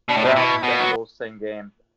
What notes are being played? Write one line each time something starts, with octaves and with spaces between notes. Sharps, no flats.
B2 D4
A2
B2
B2 E4
B2 B3
F#3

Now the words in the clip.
Browns, Bengals, same game